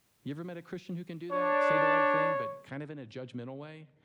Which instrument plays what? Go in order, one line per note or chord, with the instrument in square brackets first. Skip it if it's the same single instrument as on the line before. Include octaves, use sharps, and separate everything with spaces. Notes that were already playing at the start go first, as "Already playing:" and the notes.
[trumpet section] D4 [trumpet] C#5